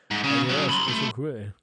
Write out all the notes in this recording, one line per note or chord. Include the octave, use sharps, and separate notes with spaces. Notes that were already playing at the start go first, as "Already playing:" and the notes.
G#2
C#3
C#3 F#3
B5 C6
A3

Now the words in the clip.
Also ja, es ist schon cool, ey.